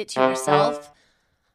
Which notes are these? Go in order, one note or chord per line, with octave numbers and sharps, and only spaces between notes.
C3
D3